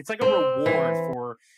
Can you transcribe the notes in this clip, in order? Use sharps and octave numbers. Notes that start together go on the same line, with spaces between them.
C4
E3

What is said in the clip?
It's like a reward for